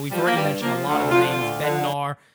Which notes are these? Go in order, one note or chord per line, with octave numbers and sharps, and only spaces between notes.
F3 G3
A#3
G2 G3
F3 A#3
D2
D3 F3 F4
D4
F4
D2
D3 F3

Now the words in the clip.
We've already mentioned a lot of the names. Bednar,